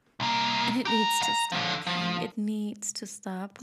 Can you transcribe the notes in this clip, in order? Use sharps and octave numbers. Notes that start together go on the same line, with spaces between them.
C2 A#3
G4 A#5
C#2 A#5
D3 F3
F3